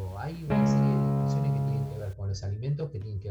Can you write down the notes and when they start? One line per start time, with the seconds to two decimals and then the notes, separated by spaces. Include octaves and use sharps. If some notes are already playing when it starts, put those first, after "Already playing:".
0.50 C#3 G#3